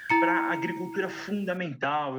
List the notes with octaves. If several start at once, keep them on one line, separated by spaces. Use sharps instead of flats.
E4 A#5 C#7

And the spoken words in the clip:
para agricultura fundamental.